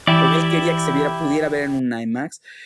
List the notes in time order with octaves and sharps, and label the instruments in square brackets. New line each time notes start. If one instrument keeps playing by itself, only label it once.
[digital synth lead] E3 [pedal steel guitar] E4 G4 D5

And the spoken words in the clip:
Él quería que se viera, pudiera ver en un IMAX.